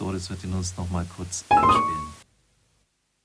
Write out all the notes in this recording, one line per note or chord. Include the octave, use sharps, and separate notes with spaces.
G#5
E6
C6
D#6
C#6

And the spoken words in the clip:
Doris wird ihn uns noch mal kurz einspielen.